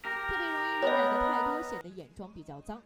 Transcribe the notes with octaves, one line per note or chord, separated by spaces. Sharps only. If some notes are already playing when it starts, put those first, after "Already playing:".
G4 A#4
B3 B4 C#5 D#5